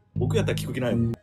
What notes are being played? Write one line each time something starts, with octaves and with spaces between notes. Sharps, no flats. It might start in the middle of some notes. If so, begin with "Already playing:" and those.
G#1
A#2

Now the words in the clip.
僕やったら聞く気ないもん。